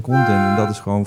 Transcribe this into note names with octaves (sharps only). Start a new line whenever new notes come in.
F4 G5 E6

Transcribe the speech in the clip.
content. En dat is gewoon